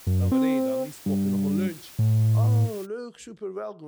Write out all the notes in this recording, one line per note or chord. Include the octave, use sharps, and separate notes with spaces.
F#2
C4
G2
A2